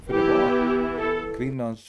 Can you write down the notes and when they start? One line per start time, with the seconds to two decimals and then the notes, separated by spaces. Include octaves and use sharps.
0.11 E3 B3 E4 G4
0.98 A4